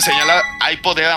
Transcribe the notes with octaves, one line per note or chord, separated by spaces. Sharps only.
G#5
C#6
B6